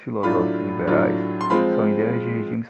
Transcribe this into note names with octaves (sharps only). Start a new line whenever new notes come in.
A2 F#3 A3 D4 F4 B5
A2 F#3 A3 D4 F4
C6
F3 G#3 C4 F4 B5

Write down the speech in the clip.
filosóficos liberais são ideias de regimes